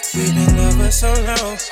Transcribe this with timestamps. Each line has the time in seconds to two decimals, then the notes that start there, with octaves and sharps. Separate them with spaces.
0.14 E2
0.36 B2
0.58 B2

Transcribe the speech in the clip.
We've been lovers so long,